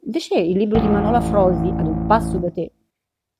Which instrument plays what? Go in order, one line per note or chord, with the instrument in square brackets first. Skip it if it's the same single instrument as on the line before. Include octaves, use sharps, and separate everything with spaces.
[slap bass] A1 F2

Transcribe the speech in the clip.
Invece il libro di Manola Frosi, ad un passo da te,